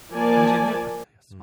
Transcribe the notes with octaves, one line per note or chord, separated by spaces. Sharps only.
F3 A#3 D5 G#5 A5